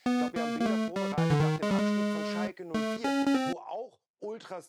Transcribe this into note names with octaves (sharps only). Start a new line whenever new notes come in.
B3
A#3
A#3
A3
G3
E3
D3
D#3
G#3
G3
G#3
A3
C#4
C#4
C4